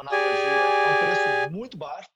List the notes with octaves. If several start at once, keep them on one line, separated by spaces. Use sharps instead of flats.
G4 G#4 D5 G#5